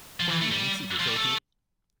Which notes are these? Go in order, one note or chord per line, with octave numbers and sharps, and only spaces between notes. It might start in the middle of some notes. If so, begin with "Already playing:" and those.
F3
E3
A3
G3
F3
G3
A3